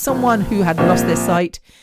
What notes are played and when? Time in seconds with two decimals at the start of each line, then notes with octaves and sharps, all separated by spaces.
0.08 C2 A#2 F3 A#3
0.78 C2 A#2 F3 A#3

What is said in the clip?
Someone who had lost their sight